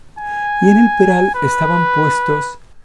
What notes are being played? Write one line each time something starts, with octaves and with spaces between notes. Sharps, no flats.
G#5
B4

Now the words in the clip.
Y en el peral estaban puestos